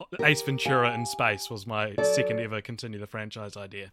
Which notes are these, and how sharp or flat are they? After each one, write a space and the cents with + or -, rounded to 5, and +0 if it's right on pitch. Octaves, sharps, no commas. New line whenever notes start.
G4 +0 A#4 +0
G4 +0 F5 +0 G#5 +0
F#3 -30 A4 -25 D5 -20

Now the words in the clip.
Ace Ventura in space was my second ever continue the franchise idea.